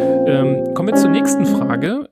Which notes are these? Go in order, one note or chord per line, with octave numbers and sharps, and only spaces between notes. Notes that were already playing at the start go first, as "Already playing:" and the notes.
Already playing: A#2 F3 A#3 C4 C#4 F4
A#2 F3 C4 G4
D#3 G#3 C4 C#4 G4
F3 G#3 C4 F4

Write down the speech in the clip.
Ähm, kommen wir zur nächsten Frage.